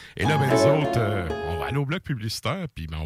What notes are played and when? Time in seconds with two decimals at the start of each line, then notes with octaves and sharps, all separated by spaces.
0.22 D2 G#2 B3 G#5
0.50 F#3 C#4 E4 A4 C5 C#5
0.81 D2 F4
1.30 G#4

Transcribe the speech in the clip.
Et là, ben, nous autres, euh, on va aller au bloc publicitaire, puis ben, on